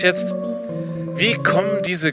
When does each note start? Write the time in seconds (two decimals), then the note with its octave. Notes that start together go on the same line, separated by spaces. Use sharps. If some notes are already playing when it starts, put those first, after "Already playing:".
Already playing: F#3 D5
0.18 A#3
0.31 C#5
0.44 A#3
0.69 E3 C5
0.89 C5
0.95 E3
1.08 C5
1.21 C#3
1.27 C#5
1.46 G3 D5